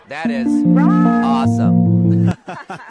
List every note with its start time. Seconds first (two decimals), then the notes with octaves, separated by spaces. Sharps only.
0.25 A#3
0.46 D4
0.65 F3
0.85 A#3
1.05 A#3
1.25 A#3
1.45 A2
1.65 F3
1.86 A2
2.05 A2